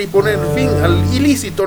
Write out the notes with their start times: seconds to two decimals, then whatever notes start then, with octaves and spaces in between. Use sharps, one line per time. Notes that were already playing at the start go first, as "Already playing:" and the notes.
0.16 F#1 D3